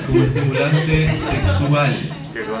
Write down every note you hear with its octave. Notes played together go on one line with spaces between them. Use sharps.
C3
A#2
C#3
A#2
F#2
G#2
F#2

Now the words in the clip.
como estimulante sexual.